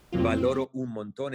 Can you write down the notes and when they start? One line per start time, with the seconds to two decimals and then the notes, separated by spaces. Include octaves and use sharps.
0.12 F2 C3 F#3 A#3 C4 F4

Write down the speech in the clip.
valoro un montón.